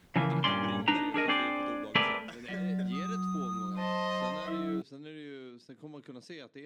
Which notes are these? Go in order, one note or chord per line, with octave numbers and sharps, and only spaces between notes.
C#3 E3 F3 A#3
G2 A#2 C#4 D5 C6
D4 D#4 B4 A#5
D4 G#4 A#4 D#5
C4 D4 G#4 C5 D5
A3 C4 G#4 A#4 B4 D5
F#3 F4 D5
D#6
C5 D#5 A5
F#3 E4 E5